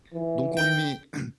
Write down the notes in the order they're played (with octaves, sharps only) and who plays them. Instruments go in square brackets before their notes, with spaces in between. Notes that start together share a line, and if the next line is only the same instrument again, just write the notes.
[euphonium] E3
[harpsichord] G5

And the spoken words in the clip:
Donc on lui met